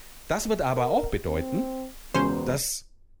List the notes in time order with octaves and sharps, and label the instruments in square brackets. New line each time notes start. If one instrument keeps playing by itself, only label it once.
[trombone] A#4
C4
[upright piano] E1 C#2 [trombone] B3 [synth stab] C#4 C5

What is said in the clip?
Das wird aber auch bedeuten, dass